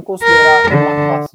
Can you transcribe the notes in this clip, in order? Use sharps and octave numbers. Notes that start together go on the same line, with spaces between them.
A#4
D3